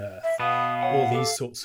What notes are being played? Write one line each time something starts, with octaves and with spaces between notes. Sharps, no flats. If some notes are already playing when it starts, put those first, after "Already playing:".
E5
B2 B3 F5 D#6
C#5 F#5
G4 A4 F5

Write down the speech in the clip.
earth. All these sorts